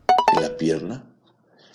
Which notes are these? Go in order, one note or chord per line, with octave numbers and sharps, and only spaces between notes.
F#5
B5
A5
B4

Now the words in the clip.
en la pierna